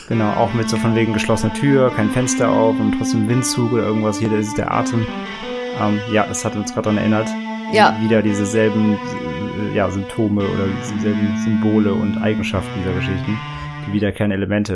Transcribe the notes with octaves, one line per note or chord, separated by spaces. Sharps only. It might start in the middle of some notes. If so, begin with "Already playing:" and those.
G3
A3
D4
C4
B3
C4
D4
C4
B3
G3
A3
B3
A3
B3
A3
B2
A2
B2
C3
D3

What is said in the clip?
Genau, auch mit so von wegen geschlossener Tür, kein Fenster auf und trotzdem Windzug oder irgendwas. Hier ist es der Atem. Ähm, ja, das hat uns gerade daran erinnert. Ja. Wieder diese selben äh, ja, Symptome oder dieselben Symbole und Eigenschaften dieser Geschichten, die wiederkehrende Elemente.